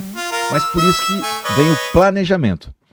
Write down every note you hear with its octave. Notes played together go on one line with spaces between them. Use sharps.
F4
F4 A#4
E6
E5 E6
A3 G#5
B4 C#5 D#5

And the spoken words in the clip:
Uhum. Mas por isso que vem o planejamento.